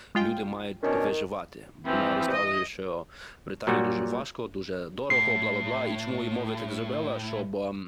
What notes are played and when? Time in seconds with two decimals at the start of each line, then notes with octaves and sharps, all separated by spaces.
0.15 G#3 F4 G5
0.83 B2 D#3 C#4 D4
1.85 E3 F3 C4
2.31 D#5
3.67 A#2 F#3 G3 F#4
5.10 A2 C7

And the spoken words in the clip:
люди мають виживати? Вона розказує, що Британію дуже важко, дуже дорого, бла бла бла. І чому і мови так зробила, щоб